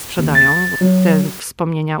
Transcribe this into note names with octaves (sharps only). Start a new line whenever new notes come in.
D#2
A6
F#3